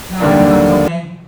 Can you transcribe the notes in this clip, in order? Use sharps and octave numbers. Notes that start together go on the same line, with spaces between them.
D#2 D3 G3 A#3 D4